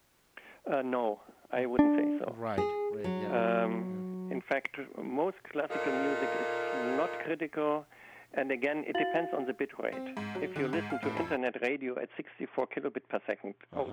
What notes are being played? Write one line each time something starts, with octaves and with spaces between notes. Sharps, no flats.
D4
G#4
F#3
A#2 A#3 D#4 F4 A4
E4 F#4 F5 A6 F#7
C4
G#2
F#3
D3
G#2
F5
A2
F2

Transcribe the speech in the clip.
Uh, no, I wouldn't say so. Right, right, yeah. Um, yeah. In fact, most classical music is not critical, and again, it depends on the bit rate if you listen to internet radio at 64 kilobit per 2nd oh, uh-huh.